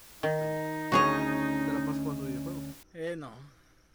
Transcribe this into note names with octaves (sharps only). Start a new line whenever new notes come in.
D#3 D#4
D2 C#4 F#4 G#4 C#5 D#5